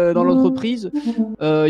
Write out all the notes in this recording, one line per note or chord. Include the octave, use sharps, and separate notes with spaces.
A#3
C4
D4
A#3
A3